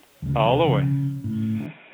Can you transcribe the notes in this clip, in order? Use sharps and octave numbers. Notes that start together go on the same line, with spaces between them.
D2 C#3
C3 F3
C#3
A2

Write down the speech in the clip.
All the way.